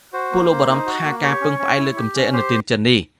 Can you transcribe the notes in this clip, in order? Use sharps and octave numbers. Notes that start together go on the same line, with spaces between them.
F#4 C5
A#3
A#3
D#4
F#4
A#3
G4 C#5
C#4
C#4
E4
G4
C#4
G4 C5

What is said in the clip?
ពលលោកបារម្ភថាការពឹងផ្អែកលើកម្ចីអនុទានចិននេះ